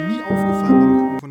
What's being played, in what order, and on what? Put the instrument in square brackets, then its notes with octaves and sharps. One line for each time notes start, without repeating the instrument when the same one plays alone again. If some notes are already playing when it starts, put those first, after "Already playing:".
Already playing: [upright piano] D#4
[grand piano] G3
C4 G4